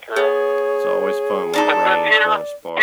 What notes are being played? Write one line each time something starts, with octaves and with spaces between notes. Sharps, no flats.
B3 G#4 C#5
D4 D#4 A4 D5